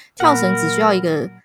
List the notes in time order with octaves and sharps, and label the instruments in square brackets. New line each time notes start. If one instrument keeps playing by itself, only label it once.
[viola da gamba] A#2 F#3 [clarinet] A#4 [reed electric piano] F#5 B5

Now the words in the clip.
跳绳只需要一个。